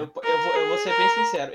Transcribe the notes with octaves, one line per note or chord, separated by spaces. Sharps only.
A#4
G#4
A#4